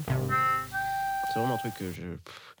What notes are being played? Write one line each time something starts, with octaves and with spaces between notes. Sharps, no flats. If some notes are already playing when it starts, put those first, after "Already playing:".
G#1 C3
C4
G5